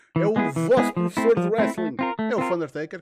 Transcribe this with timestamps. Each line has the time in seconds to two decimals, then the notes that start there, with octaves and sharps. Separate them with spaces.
0.16 E3
0.36 G#3 B3 E4 G#4
0.56 E3
0.77 G#3 B3 E4 G#4
0.97 F3
1.17 A3 C4 E4
1.37 F3
1.58 A3 C4 E4
1.78 A3
1.99 C4 F4 A#4
2.19 A3
2.38 C4 F4 A#4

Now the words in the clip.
É o vosso professor de wrestling. É o Thundertaker.